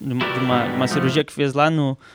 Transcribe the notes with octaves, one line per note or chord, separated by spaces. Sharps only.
E4 F#4 G4 A#4 B4 D5
G#2 B2 D3 G3 B3 D#4
F3 A3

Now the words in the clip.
de uma, de uma cirurgia que fez lá no,